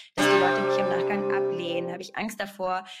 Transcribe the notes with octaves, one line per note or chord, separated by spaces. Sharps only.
C3 G3 D4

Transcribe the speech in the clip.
dass die Leute mich im Nachgang ablehnen? Habe ich Angst davor,